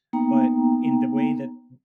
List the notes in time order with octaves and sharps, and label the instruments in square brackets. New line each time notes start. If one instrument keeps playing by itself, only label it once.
[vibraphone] A#3 B3 D#4 G5 A#5